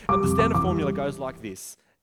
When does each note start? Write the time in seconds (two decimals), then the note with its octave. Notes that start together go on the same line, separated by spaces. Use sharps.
0.09 G3 D6
0.23 F2
0.39 F2 D6
0.54 E3 D6
0.69 G3